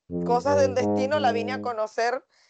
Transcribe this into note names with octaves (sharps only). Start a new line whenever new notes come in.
F2
G2
G#2
G#2